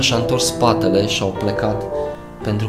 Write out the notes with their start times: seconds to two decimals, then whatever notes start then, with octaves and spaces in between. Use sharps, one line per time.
0.09 D3
0.13 E3
0.39 E3
1.36 G3
1.53 E3
1.72 G3
1.90 D3